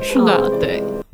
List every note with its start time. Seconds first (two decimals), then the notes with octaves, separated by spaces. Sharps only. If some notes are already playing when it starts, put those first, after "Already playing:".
Already playing: C#2 C5
0.10 G#3 B4
0.31 C3 C5
0.52 E3 D5
0.73 C#2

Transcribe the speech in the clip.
是的，对。